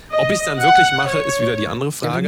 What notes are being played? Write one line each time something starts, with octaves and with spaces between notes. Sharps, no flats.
D#5
F#5
C#5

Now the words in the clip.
Ob ich es dann wirklich mache, ist wieder die andere Frage.